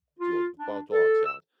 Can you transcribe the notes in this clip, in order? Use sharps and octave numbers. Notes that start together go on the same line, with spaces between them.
F4
D4
A4
E6